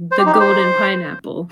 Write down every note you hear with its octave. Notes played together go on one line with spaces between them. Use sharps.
C5
G4
D#4
G4
C5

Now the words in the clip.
the golden pineapple.